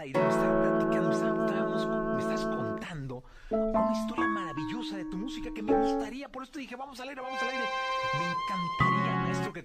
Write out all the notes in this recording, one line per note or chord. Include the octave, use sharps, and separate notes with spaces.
E3 F#3 A3 C#4
A3 E5
A3 E5 A5 C6
E4 C#6 G#6
D#4
C#4 A4 G5
C5 G5 C6
C3 F3 G#3 C#4 F#4 C#6 D#6 B6